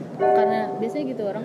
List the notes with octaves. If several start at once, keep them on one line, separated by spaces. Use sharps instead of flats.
G4 C5 D5 D#5 F#5 A5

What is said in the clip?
karena biasanya gitu orang